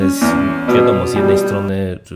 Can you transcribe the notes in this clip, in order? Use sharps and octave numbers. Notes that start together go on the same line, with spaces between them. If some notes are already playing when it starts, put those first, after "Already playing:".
Already playing: C#4
E2
B2
G3